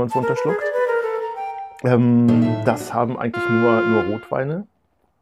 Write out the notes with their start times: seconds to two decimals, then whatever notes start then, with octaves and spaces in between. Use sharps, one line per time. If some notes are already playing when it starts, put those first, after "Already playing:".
0.11 A5
0.22 A#4
0.35 B4
0.48 G#4
0.60 D5
0.73 B4
0.88 A#4
1.02 A4
1.22 A#5
1.36 G5
2.28 A2 D#3 A3 D#4 F4
2.42 A2 E5
2.66 D4
2.80 F#4
3.34 F4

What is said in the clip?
runterschluckt. Ähm, das haben eigentlich nur, nur Rotweine.